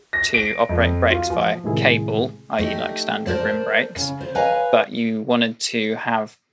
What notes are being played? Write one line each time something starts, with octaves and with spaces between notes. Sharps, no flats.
A#6
D7
F2
F4
F3
A2 C3 D#3 G#3 E4 G#4
A3 D#4 G4
A#4 C5 D5 A5
C#3
C5
B4 C#5 D#5 F5 G#5 A#5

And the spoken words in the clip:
to operate brakes via cable, i.e., like standard rim brakes, but you wanted to have